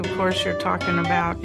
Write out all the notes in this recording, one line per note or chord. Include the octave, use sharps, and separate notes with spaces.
F#3
D5
C#4
G4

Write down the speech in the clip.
of course, you're talking about,